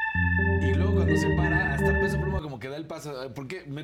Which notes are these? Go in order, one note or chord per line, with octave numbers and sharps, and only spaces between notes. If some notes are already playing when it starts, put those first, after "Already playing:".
Already playing: A5
F2
G3
F2
G3
D#3 A#5
D2
A5
D2
G3 A5
A5
D2